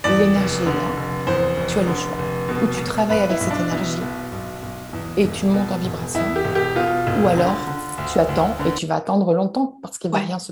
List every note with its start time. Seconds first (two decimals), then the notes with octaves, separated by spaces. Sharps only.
0.04 E2 D5
0.36 F1
0.66 D3
0.97 F1
1.27 E2 C5
1.57 F1
1.87 D3
2.18 F1
2.49 B2
2.79 B2
3.10 B1 B4
3.29 E4
3.41 B1
3.51 D4
3.71 B2 E4
4.02 B2
4.32 B1
4.63 B1
4.93 E2
5.24 E1
5.54 B2
5.84 E1
6.14 E2 E4
6.36 G4
6.45 E1
6.55 G4
6.75 B2 F4
7.07 E1
7.37 D3
7.67 D3
7.98 D2
8.29 D2
8.59 D3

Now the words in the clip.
L'énergie est là. Tu as le choix. Ou tu travailles avec cette énergie et tu montes en vibration, ou alors tu attends et tu vas attendre longtemps parce qu'il ne va rien se